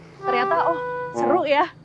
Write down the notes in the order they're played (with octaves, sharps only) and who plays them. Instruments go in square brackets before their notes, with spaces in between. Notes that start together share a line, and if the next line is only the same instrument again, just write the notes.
[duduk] G4
B4
[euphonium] A#2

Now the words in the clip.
ternyata oh seru ya,